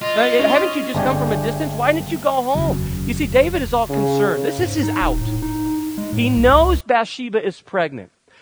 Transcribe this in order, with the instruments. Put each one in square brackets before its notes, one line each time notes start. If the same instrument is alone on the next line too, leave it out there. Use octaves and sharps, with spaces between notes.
[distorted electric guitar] F4 [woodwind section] D#5
[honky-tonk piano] C#4
[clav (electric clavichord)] G1 G#3 A3 D4 G4 G#5
[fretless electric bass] F1 D#2 C#3 F#3
[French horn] C#3
[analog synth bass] G#2
D#4
D#1
A2
D#4
G#3
A2
B1
C#2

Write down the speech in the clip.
Uh, haven't you just come from a distance? Why didn't you go home? You see, David is all concerned. This is his out. He knows Bathsheba is pregnant.